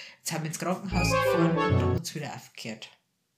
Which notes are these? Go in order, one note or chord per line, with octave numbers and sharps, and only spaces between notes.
A1 G#4 D7 D#7
C5 C#5
G4 B4 D5
E3
D4 A4 C#5
F#2 B2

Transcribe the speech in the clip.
jetzt haben wir ins Krankenhaus gefahren und dann hat's wieder aufgehört.